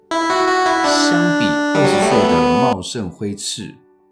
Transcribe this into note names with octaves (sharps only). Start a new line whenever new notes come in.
E4
F#4
F#4
E4
D4
G3
F#3
G3
A3
B3
B3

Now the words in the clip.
相比二十岁的茂盛挥斥，